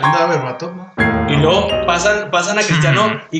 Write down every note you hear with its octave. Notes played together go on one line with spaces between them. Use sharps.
G5 A#5 C6 C#6 G#6
E1 D#2 A2 A#3 G#6 C7
B1 D#5 F7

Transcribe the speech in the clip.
Andaba Berbatov, ¿no? Y luego pasan, pasan a Cristiano y.